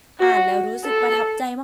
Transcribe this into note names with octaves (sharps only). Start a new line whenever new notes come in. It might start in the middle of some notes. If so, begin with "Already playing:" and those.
F#4
A4